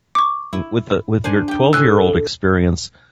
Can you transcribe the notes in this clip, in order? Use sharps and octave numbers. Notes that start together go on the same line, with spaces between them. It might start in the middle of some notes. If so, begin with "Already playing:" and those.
C#6 D6
E4
D4 C5 G#5
G4 G5
A2 G#5 C6 E6 F#6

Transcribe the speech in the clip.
with the with your 12-year-old experience,